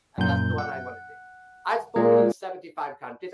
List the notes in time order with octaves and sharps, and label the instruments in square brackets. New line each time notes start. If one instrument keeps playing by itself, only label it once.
[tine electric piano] F#2 A#2 G6
F#5
[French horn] A#2 [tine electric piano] G#3